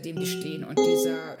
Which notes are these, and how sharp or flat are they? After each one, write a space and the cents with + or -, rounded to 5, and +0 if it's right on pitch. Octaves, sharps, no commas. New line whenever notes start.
F3 +30 F#4 +15
C4 -15 G#4 +0